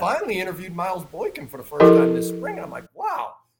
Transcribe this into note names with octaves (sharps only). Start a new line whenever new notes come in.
F3 E4 G4 A4 A#4 D#5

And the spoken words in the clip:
finally interviewed Miles Boykin for the first time this spring, and I'm like, wow,